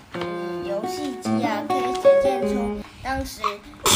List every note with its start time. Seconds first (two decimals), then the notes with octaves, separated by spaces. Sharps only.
0.15 F3
0.83 F#4
1.25 A2
1.43 D4
1.70 F#4
2.05 C#5
2.25 G4
2.42 G#3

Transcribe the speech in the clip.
以游戏机啊，可以显现出当时